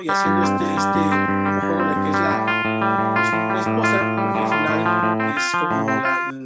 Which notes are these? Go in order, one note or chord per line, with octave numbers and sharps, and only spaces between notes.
G3
G2
C4
G2
G3
G2
C4
G2
G3
G2
C4
G2
G3
A2
F4
A2
G3
A2
F4
A2
G3
A2
F4
A2
G3
A2
F4
A2
F3
A2
C4
F4
F3
A2
C4
F4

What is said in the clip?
Y haciendo este, este como juego de que es la, pues una esposa, porque al final es como la,